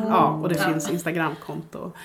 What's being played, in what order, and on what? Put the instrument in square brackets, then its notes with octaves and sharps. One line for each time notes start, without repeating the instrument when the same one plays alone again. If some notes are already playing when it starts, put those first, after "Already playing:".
Already playing: [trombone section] A3
[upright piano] D#3
D4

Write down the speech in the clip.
Mm. Ja, och det Ja. finns Instagramkonto.